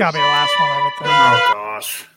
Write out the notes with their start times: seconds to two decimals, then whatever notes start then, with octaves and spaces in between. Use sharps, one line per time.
0.16 D5 B5
1.05 B4 F5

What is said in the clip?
got to be the last one, I would think. Oh gosh.